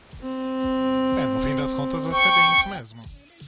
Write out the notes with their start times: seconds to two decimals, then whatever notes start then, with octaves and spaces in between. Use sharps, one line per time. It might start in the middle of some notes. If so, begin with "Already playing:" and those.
0.21 C4
2.12 G5 C#6